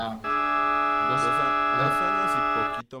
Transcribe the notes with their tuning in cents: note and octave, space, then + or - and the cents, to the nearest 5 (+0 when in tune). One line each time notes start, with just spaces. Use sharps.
D4 +0 G#4 +0 E5 +0